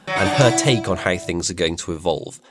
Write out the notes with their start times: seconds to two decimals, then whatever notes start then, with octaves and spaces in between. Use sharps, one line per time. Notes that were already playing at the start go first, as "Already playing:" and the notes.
0.07 F#3
0.16 D#4
0.24 D4
0.33 F#3
0.41 E4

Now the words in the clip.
and her take on how things are going to evolve.